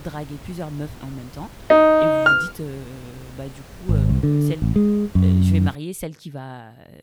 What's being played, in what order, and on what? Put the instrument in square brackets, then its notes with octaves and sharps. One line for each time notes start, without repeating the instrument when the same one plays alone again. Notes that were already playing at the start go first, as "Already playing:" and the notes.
[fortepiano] D#4
F6
[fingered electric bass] G#1
C2
D3
A1
G#3
F#2